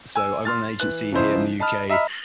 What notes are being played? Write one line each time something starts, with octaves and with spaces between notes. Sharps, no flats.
G#5 E6
C6 F6 A6
E3 F#6
C#3 F3 D#4 E4 C5
D#5 A5 B5 D#6 F6
D#5 E5 A#5 B5 F6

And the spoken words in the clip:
So, I run an agency here in the UK.